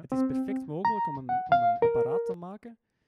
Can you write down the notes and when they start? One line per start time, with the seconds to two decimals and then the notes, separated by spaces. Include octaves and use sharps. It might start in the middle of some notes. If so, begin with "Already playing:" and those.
0.12 C4
0.85 A#5
1.29 F#5
1.52 F5
1.82 A#4